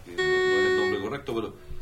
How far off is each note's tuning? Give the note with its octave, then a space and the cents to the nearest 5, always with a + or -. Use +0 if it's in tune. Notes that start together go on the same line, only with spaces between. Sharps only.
F#4 +5